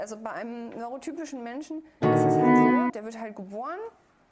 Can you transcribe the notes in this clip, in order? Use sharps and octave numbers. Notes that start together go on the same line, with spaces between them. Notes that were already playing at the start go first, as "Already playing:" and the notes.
A#2 D3 D#3 F#4
B3